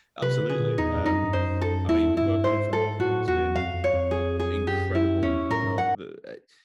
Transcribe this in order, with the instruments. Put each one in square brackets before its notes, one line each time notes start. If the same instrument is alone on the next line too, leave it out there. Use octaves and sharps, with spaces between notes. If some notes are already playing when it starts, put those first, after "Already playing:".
[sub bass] C3 [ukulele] B4
[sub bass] D3
[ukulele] G#4
[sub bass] A#2
[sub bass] E2 [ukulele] D#4
[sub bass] F2
[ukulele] D#4
[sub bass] F#2
G2
[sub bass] F#2 [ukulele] C5
[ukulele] A4
[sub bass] E2 [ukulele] E4
[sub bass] F2
[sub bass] G#2 [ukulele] E4
[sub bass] G2
[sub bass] G#2 [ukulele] C5
[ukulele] A4
[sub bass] A2 [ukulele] F#4
[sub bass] E2 [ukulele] F#4
[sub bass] F2 [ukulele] F5
[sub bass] F2
[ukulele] C#5
[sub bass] F2
[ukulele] G#4
G#4
[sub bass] F#2 [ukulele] G4
[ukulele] E4
[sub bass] E2 [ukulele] C#4
[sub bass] A2 [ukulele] A#4
[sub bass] G#2
[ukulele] F#5